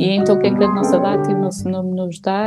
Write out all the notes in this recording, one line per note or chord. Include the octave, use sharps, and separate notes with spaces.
F#4 D#5
B2 G3
G#4 C6
G#3 B3 C#4 A4 G5
C#5
D3 G4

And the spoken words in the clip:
E então o que é que a nossa data e o nosso nome nos dá